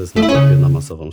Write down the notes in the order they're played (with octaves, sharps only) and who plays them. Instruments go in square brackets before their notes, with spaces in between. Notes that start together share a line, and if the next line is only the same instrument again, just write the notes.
[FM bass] A3
E4
C#4
C#3